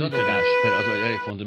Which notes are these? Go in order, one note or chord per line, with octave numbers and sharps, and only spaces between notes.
B4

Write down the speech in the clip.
a dadogás, az elég fontos,